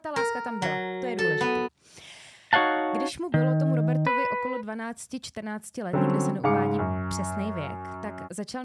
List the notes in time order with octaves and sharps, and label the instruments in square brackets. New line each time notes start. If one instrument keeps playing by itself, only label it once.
[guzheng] A#4
F#3
A4
B3
[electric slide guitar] D#4 F#4 C#5 F5 F#5 A5
D#3
B4
[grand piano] D3 F#3 G3 C4 C#4
G#2 C#3 G#3 F5 D6 C#7
F#2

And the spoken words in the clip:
ta láska tam byla. To je důležitý. Když mu bylo tomu Robertovi okolo 12-14 let, nikde se neuvádí přesný věk, tak začal